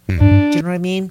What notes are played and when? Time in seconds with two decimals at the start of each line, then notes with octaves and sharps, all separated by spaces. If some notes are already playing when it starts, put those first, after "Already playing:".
0.20 G2 D4
0.31 G2